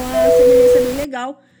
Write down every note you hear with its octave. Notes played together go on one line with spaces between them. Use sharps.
E5
B4
B4